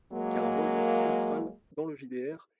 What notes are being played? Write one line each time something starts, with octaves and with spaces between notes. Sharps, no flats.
F#3 G#3 A#3